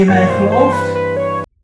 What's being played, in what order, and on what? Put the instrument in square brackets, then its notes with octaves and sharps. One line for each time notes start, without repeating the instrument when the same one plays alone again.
[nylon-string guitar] G2 E3 G3 A#3 [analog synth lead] C#5
[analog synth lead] C5
C5
B4
B4
C#5